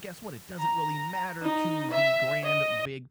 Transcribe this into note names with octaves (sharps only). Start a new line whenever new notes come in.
A#5
D#4
E5
D#5